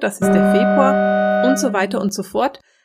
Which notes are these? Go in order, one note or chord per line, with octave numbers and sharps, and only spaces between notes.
G3 D#5 F#5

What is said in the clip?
Das ist der Februar und so weiter und so fort.